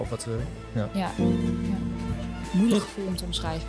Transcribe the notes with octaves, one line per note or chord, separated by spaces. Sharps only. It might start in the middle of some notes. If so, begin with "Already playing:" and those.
G2 F3 A#3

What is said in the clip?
Of wat, eh, Ja. ja. Moeilijk gevoel om te omschrijven.